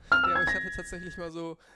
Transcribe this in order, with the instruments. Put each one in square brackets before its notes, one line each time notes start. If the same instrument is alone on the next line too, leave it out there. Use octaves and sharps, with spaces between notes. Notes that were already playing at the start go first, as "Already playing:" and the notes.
[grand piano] F6
E6
G#6
A#6